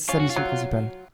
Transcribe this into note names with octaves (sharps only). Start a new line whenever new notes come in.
C#4 F4
F#4
F4
F#3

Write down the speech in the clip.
sa mission principale?